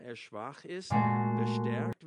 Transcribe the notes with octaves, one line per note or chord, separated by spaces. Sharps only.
A#2 G#3 A3 F#4